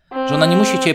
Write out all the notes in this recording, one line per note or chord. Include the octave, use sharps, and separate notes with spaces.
C4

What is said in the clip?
że ona nie musi cię